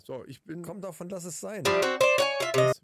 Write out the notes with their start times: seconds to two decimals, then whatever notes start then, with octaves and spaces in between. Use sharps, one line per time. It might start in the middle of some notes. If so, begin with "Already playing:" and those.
1.65 F3 G3 D4 E4
1.82 C4 F#4
2.01 C5 D5
2.18 C#5 F#5 G#5
2.40 F4 E5
2.54 C3 D#5